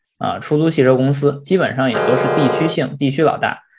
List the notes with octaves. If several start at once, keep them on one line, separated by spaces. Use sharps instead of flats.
G2 A#2 D3 F3 F#3 G#3